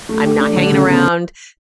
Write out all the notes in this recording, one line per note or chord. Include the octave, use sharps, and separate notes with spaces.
A3
G4
D4
D3
C#3
B3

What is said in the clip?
I'm not hanging around.